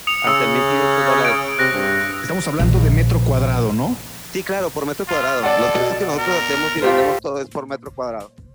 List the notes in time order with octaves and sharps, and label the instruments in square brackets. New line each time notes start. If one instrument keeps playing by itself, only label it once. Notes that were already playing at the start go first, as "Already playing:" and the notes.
[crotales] D#6 C#7 F7
[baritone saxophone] C#3 [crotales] E6 C#7
[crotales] D7
[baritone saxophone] C3 [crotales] F#6 A#6
[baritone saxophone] G2
[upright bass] A#1
[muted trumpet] F4
[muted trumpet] A4 [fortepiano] D5 F#5
[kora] B2
[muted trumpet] A#4
[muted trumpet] A3 [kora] F4 G4 C5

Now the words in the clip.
hasta en 1500 dólares. Estamos hablando de metro cuadrado, ¿no? Sí, claro, por metro cuadrado. Los precios que nosotros hacemos y vendemos todo es por metro cuadrado.